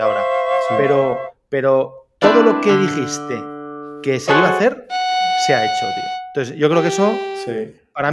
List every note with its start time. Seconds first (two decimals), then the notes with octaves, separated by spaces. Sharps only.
0.01 C5 E5 F5 C#6
2.22 C4 D4 E4 B4 D5
2.69 D3
4.28 F#4 G#4 A4 C5 C#5 D#5
4.90 F#5
6.72 G4